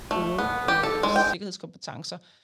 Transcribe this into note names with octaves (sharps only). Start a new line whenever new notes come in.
A3
B3
G4
A4
G#3
G5